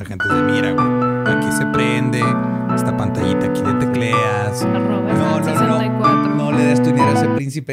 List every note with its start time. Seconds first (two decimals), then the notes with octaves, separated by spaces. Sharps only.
0.20 F#6
0.30 D3 B3 E6
0.78 B2 B3 D6
1.02 E6
1.26 D3 A3 F#6
1.74 D3 A3 E6
2.21 B2 F#3 A3 D6
2.69 B2 F#3 A3 E6
3.17 D3 F#3 B3
3.65 B2 B3 E6
4.13 B2 B3 D6
4.60 A2 F#3 B3
5.08 A2 F#3 A3
5.56 B2 A3 E6
6.04 D3 A3 D6
6.52 B2 B3
6.99 A2 E3 B3 B5
7.15 F#5